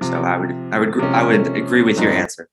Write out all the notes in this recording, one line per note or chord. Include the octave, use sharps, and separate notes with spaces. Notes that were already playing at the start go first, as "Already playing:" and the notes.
C3 F3 C4
C3 F3 G#3 C#4
G2 F3 C4 D#4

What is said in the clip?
So I would I would I would agree with your answer.